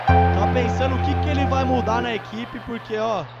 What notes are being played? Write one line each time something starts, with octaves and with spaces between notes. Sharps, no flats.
F2 G5